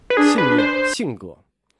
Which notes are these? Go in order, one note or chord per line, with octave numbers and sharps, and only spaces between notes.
B4
D4 G#4
B4
D4
C5